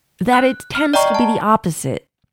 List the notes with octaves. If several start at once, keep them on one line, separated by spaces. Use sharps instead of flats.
F#6
F6
D5 D#5 G5 A#5 C#6
A5